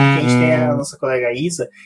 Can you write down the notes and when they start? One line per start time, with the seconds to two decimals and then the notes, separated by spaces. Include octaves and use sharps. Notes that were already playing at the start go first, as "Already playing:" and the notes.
Already playing: C#3
0.24 B2